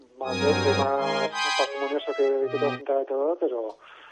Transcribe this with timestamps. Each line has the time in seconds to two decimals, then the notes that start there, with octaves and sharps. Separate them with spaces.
0.24 G2 F#3 C4 A#4 G#5 D#6
0.97 D#3 G#3 A#4 G#5 C6
1.32 G5 G#5 B5 C6 D#6 G6
1.65 G#4 C#5
1.99 E5
2.42 B2 G4 D#5